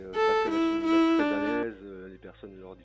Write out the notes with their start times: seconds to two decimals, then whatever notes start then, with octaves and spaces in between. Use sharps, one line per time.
0.15 A4
0.50 E4
0.85 E4
1.19 D4